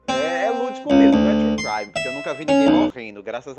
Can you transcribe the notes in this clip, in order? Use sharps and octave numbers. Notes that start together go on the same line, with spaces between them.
C4
C#2
D2
C6
E5
C#4
B1